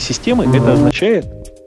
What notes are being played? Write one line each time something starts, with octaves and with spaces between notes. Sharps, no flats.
C3
A#2
C3
D3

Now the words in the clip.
системы это означает,